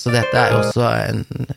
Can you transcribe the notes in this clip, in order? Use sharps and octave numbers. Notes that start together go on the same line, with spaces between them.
D5
C5
A#4
A#2 G#3 G#4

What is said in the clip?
så dette er også en